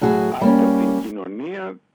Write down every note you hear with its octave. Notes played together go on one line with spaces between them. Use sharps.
A2 F#3 F#4 G#4
G3 A#3 C#4